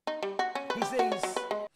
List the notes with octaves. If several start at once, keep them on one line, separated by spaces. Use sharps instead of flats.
D#4
G3
F#4
C#4
B4
G4
F#4
C#5
F#3
B4
G#3